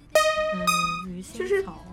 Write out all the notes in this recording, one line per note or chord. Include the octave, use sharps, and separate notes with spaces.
D#5
D#6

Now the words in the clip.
嗯，鱼腥就是草。